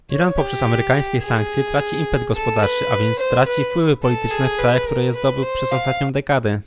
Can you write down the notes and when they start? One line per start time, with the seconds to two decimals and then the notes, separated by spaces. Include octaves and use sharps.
0.10 C#5
0.38 G4
1.22 G#4
2.35 A4
2.62 B4
3.19 C5
3.47 B4
4.03 A4
4.31 G#4
4.59 B4
4.87 A#4
5.16 B4
5.43 C5
5.72 F5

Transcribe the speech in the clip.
Iran poprzez amerykańskie sankcje traci impet gospodarczy, a więc straci wpływy polityczne w krajach, które je zdobył przez ostatnią dekadę.